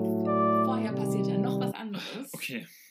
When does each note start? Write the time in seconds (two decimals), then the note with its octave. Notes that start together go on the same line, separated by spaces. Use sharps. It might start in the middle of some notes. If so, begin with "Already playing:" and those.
Already playing: A2 F#3 A3
0.26 D5
0.88 C3 D#3 G3